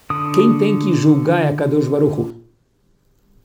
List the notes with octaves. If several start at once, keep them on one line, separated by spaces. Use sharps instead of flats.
D3 D#6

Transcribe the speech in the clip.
quem tem que julgar é a Kadosh Baruch Hu.